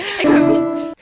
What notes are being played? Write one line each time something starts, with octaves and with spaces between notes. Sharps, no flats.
D4 E4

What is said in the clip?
ega mis,